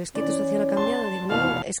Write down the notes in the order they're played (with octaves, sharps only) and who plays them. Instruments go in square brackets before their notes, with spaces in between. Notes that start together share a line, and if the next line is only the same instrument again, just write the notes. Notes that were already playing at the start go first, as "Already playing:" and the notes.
[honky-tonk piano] E3 [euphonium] C#4 [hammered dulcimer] D5
[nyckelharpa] A5 [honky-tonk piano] C6
[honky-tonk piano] F1 E3 F7 [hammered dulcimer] B2 [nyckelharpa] F5